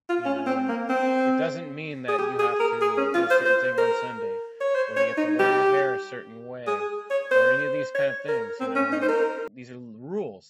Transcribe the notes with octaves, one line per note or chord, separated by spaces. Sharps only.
F4
C#4
C4
A#3
C4
G#4
G4
G#4
A#4
G#4
C#4
F4
C5
C5
A#4
C#5
C5
C#5
D#4
G4
G#4
C#5
C5
C#5
A#4
C4
C#4
D#4
C5
A#4